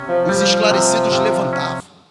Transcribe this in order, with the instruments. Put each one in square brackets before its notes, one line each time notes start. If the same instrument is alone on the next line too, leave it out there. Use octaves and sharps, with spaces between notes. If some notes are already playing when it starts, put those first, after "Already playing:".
Already playing: [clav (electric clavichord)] C3 C#4
[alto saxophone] F3
[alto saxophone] F3 [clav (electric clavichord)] G3
[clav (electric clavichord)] C3
C3
C#4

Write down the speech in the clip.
os esclarecidos levantavam,